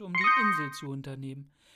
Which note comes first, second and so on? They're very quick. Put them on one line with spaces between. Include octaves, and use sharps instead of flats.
C6 C#7 A#6 D#6 G6